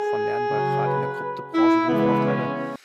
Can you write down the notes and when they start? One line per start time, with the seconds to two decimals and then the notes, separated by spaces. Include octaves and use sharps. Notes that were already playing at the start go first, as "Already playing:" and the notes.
Already playing: G#4
0.50 C#3 F#3
0.84 B4
1.54 E4
1.88 C#3 E3 G#3 B3
2.24 C#4